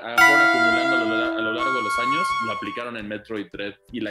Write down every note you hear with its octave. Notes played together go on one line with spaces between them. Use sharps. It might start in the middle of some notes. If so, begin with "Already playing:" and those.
E4 F5 F#5 B5 F6
C#6